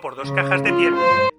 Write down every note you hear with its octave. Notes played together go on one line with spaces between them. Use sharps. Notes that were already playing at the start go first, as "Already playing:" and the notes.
C#3
F4
C5